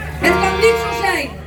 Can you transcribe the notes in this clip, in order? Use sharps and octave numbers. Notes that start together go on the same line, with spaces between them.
F#3 A#3 F4 G4 D6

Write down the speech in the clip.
Het kan niet zo zijn